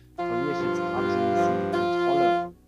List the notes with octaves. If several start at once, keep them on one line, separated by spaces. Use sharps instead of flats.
F3 F4
G2
G2
F3
F3 F4
F3